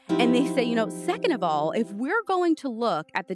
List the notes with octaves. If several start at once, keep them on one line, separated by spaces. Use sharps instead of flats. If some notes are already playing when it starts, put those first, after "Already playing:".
F3 F#3 C4 D#4 E4 G4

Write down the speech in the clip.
And they say, you know, second of all, if we're going to look at the